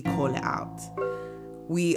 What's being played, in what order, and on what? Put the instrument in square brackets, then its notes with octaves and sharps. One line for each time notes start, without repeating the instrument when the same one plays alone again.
[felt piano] A1 [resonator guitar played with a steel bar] F3 A#5
[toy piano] G4 B4